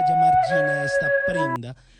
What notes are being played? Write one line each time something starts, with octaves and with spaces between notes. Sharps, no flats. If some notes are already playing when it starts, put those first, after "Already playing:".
Already playing: F#5
E5
C#5
E4